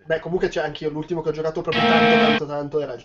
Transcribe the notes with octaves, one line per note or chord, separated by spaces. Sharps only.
A3 A#3 C4 C#4